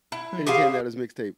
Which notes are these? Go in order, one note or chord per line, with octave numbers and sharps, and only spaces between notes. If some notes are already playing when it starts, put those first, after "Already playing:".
E4
G4 G#4 C5 F5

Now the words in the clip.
Me and he's handing that." out his mixtape.